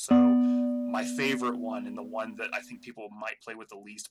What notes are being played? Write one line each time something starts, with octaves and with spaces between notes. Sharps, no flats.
B3 D5